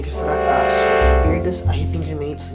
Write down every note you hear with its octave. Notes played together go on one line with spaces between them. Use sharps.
G3 A3 F#4 G#4 A4 C5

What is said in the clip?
de fracassos, perdas, arrependimentos